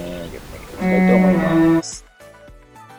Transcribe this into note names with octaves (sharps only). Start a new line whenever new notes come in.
F#3
E3